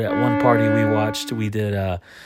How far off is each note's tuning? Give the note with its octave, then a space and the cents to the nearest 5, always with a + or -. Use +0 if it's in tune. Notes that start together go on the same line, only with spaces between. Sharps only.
D4 -25 C#5 +0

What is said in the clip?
At one party we watched, we did uh